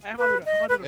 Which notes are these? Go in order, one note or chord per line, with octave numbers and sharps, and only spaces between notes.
B4
D#5
B4